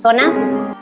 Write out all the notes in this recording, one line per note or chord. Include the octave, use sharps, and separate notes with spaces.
G#3 C4 C#4 G#4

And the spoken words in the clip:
zonas.